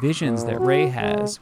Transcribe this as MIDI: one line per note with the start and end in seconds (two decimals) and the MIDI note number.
0.22 0.56 46
0.59 0.86 66
1.01 1.26 56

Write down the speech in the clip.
visions that Rey has